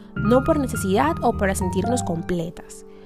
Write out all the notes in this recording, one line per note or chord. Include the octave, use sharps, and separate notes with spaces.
C2 C3 D#3 G3 F6
D#6
F6
D#2 D#3 G3 D#6
G2 F3 F6
D#2 D#3 G3 D#6
D#2 D#3 G3
G2 F3 A#5
F5
G2 G3 G5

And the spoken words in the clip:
no por necesidad o para sentirnos completas,